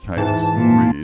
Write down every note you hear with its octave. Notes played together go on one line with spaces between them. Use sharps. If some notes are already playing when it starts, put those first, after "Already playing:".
G#2 E3 A5
A#2